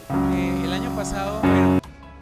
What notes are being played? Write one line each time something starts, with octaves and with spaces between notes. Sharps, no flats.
C#2 C#3 F#3
F#2 C#3 F#3